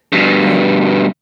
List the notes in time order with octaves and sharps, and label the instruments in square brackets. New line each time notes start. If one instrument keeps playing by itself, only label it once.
[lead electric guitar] G2 B2